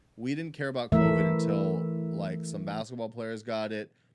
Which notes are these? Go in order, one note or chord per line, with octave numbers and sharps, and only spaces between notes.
E3 A3 A#4 E5